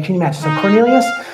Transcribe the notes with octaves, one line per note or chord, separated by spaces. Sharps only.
D#4
F5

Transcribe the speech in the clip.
Can you imagine? So Cornelius